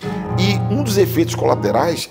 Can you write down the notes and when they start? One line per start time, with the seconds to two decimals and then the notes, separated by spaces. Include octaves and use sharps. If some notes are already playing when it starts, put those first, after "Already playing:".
0.02 G#1 F#3 G#3 G#4 A4
0.25 F2 A#2
1.50 G#3 D#4